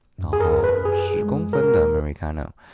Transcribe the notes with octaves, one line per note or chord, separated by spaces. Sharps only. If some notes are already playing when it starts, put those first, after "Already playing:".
F#2
G#4
A#4
F#2
B4
F#2 G#4
G#3
A#2 A#4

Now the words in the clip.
然后十公分的 Americano，